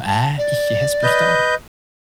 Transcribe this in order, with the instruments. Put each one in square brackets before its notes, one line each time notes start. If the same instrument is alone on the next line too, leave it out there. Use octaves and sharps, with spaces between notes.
[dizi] A5
D5
[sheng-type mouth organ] B4 D#5 G6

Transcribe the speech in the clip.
jeg ikke har spurt deg om?